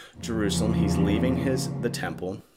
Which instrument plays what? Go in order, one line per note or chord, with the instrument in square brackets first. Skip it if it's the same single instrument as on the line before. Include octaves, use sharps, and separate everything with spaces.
[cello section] E2 A#2 C#3 F3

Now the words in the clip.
Jerusalem. He's leaving his the temple